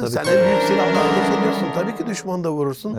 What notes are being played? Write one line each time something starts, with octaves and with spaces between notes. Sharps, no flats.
E3 G3 C#4 D4 A#4 C5 C#6
D3 G#3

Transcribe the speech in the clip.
Tabii, Sen en tabii. büyük silahla ateş ediyorsun. Tabii ki düşmanı da vurursun.